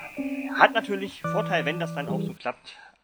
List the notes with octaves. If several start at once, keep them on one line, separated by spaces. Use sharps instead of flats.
C4 C#4 D5
E3 D5 D6 F#6
E3 G3 G4 G#4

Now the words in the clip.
Hat natürlich Vorteil, wenn das dann auch so klappt.